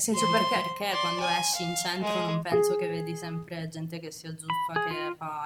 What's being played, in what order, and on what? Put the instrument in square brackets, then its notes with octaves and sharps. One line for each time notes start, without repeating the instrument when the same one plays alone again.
[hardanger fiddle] C5 C6
D5 C6
G#5
F5
G#3 G#4
[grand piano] G#4
[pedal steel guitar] B5
G#4
F4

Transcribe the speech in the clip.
senso sì, perché... perché quando esci in centro non penso che vedi sempre gente che si azzuffa, che fa